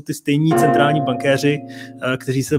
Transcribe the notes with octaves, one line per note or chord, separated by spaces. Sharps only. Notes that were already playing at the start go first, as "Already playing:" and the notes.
A#2 C#3 C4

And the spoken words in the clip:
ty stejní centrální bankéři, kteří se